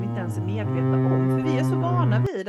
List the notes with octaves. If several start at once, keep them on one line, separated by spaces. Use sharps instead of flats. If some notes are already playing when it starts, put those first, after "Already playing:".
Already playing: A#2
G#2
C3
C3
B2